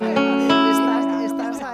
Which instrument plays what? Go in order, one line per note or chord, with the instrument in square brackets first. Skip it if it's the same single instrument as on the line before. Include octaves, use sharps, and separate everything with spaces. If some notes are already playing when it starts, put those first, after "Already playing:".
Already playing: [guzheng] F#3 [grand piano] A3
[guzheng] C#4
E4